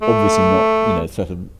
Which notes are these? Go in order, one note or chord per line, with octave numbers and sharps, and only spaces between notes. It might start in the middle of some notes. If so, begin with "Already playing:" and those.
A3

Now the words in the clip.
Obviously not, you know, threat of,